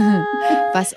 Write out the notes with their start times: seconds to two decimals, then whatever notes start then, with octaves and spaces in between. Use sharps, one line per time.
0.01 G#4
0.42 F5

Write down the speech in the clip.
was